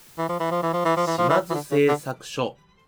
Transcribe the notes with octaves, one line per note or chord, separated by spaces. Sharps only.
E3
F3
E3
F3
E3
F3
E3
F3
E3
F3
E3
E3
D3
C#3
D3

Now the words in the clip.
島津製作所